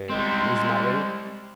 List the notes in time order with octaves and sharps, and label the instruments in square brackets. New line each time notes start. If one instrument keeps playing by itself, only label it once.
[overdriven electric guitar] G3 C4 [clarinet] G#3